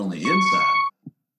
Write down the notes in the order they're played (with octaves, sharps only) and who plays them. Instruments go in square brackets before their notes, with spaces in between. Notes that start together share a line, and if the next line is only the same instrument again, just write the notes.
[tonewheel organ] C#6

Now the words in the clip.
on the inside,